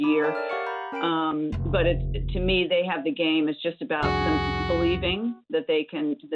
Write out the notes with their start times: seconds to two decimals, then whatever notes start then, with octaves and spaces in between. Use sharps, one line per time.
0.04 D4 D#4 B5 D6
0.22 A4 A#4 C#5 E5 G5 A5
0.35 A#4 D5 F6
0.49 G4 F5 F#5 C#6 A6 C#7
0.66 A#5 B5 G6
0.92 C#4 A#4 G5 B5 D7
1.52 F1 D#2
4.03 C2 F2 D4 F#4 G#4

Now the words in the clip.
year. Um, but it's to me, they have the game. It's just about them believing that they can